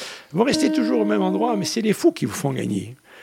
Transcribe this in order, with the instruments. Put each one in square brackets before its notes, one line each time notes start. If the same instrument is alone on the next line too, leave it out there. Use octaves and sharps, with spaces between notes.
[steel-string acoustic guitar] D#4